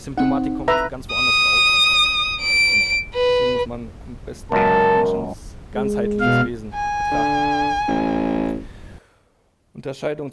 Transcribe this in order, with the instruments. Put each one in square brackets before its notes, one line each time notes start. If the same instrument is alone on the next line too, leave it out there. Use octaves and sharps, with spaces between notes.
[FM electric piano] C4 D#4 [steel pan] F#5
[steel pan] B4 E5 A#5
[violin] D#6
D7
B4
[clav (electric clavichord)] C#2 F#2 [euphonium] A#4 [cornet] A5
[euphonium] G#3
[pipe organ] B2 F5
[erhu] G#5
[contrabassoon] D3
A1